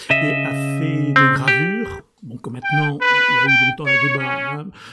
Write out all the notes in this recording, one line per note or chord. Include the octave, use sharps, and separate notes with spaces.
C#3 D#5 E5
C4
G4
G5
B4
G5
C#5
C#4